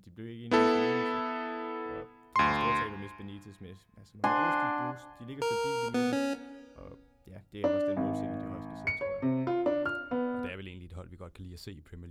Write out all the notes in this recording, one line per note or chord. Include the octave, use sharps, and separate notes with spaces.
B3 E4 A4
D2 C6
D4 F#5 G#5 C6
A#4
B3
C#4
D4
G#1
C#7
C#5
C3
F4
D4
F6
B3